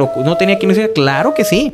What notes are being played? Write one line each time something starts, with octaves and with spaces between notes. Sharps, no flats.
E5
A4
D#5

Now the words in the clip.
¿O no tenía que decir? Claro que sí.